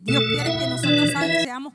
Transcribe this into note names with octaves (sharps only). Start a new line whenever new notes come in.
B2 A3 A4
B2
F#5
E4 E5
B2
E3 D4 D5
E3
E4 E5